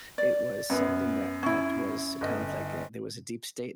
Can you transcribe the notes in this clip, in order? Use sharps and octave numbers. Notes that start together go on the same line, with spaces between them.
D5
F#2 B3
C#4 E4
G1 D#5